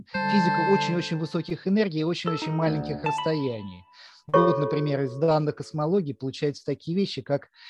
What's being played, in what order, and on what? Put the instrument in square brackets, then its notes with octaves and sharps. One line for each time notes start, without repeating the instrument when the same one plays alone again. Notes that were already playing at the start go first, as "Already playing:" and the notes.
[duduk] D3 [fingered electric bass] G3 [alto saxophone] C5 [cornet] A5
[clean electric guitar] A4
D#4
D2
A5
B5
[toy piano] F4 G4 A4 C#5 C#6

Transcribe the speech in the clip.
физика очень-очень высоких энергий и очень-очень маленьких расстояний. Ну вот, например, из данных космологии получаются такие вещи, как